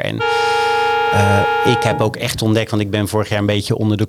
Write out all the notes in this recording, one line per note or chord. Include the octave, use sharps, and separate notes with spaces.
A4 A#4 G#5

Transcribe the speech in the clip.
En eh, ik heb ook echt ontdekt, want ik ben vorig jaar een beetje onder de